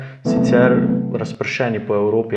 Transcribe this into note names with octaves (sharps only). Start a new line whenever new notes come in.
C3 E3 F#3 A3 B3 C4